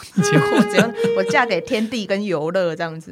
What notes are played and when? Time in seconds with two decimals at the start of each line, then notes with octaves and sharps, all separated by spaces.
0.20 G#4
0.95 A#4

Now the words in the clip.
结果？我嫁给天地跟游乐这样子。